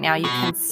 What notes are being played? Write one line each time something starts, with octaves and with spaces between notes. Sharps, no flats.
B2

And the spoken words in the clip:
now you can